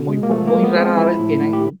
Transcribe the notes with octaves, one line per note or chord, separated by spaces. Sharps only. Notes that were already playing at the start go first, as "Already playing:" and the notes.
Already playing: B2
G#3
A#3
F3 A3
A#3
G#3
B3
G#3
C4
F3 E4
A2
A2
G4